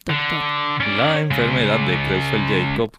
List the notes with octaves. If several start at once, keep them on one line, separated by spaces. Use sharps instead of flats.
D3
C#4 D5
C#3 G#3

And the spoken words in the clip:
doctor? La enfermedad de Creutzfeldt-Jacob